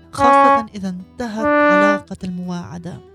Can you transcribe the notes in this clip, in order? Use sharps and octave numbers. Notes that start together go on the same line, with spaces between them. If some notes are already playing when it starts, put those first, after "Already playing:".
C#4
D4